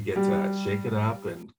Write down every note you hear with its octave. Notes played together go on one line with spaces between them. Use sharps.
G3